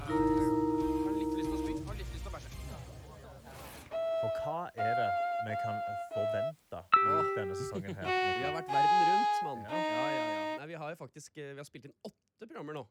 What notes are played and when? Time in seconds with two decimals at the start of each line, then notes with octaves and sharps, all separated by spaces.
0.08 D#4 E4 A#4 A#5
3.91 E5
4.78 F5
5.50 F5
6.12 E5
6.94 G4 E6
8.05 F#4
8.70 G#4
9.70 D#4